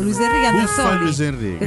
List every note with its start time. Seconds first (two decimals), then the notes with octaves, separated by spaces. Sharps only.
0.16 A#4
0.64 G#4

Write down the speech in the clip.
Luis Enrique e Buffa Andrea e Luis Enrique.